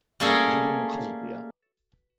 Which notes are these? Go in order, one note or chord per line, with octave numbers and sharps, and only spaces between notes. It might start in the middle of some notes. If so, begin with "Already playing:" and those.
G3 A3 A#3 C#4 G#4 A4